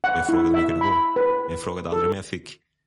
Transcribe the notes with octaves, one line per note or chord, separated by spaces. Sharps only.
F#5
E4
E5
B5
B4
A4